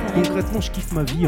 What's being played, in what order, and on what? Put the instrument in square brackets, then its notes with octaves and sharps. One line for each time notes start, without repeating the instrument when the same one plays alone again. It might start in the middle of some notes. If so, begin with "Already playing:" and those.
Already playing: [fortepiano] D#2 D3 F3 A#3
[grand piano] D4